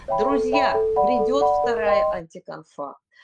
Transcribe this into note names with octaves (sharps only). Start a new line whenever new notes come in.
C#5 E5 G5 B5
A4
C#5 E5 G5 B5
A4
D5 F#5 B5
A4
D5 F#5 B5
A#4
D#5 G5 C6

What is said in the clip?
Друзья, грядет вторая антиконфа.